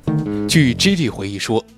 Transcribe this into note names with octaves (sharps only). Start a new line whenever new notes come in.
D3 D#3 A3
G#2
F1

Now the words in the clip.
据 Gigi 回忆说，